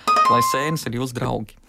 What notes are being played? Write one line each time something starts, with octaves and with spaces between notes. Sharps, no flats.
D#6
D#5
C6